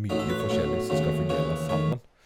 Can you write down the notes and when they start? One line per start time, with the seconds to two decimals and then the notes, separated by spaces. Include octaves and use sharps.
0.09 A1 A2 F#3 A3 D#4
0.20 A4
0.29 B4
0.40 C#5
0.50 B1 A2 F#3 A3
0.90 D#2 C#3 F#3 A3
1.29 D#2 C#3 E3 C#5
1.69 D#3 A3 C#5